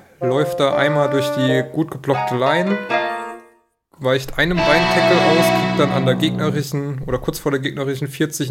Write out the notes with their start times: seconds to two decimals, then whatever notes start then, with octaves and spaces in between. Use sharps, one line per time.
0.21 F3
0.72 D4
1.48 D#3
2.13 G#3 F#5 G#5 A#5
2.46 D#5 G#5 A#5
2.67 F4 B4
2.89 A3 A#3 F4 A4 D#5 F5
4.58 B1 E4 F#4 A5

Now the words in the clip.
läuft da einmal durch die gut geblockte Line, weicht einem Beintackle aus, kriegt dann an der gegnerischen oder kurz vor der gegnerischen 40